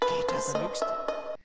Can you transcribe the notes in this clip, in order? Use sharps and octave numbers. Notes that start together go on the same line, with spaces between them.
B4
C5
D#5
E5
D#5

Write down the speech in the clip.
Geht das, das noch? Wirklich,